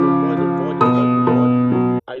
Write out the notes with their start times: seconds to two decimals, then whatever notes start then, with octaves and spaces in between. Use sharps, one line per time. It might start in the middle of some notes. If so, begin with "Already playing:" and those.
Already playing: C#3 F3 D6
0.37 F3
0.81 B2 D#6
1.27 B2
1.72 F#3